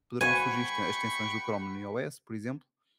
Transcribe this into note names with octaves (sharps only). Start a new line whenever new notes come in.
F#4 B4 G5 G#5 B5 C#6